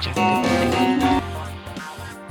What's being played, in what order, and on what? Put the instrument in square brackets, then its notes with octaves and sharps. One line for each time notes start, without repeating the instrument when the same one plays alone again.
[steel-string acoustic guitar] F#3 [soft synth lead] G#3
[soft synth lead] B3
[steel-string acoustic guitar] F3
[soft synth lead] B3
[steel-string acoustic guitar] F#3
[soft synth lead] C4
D4
[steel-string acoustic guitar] F#3 [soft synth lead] C#4